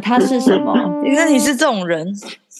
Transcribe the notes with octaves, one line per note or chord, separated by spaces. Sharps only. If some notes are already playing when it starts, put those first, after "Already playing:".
C4
D4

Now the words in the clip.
他是什么？你看你是这种人。